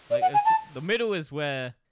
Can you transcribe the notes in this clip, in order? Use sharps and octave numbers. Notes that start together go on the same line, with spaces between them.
D5
F#5
G#5
A5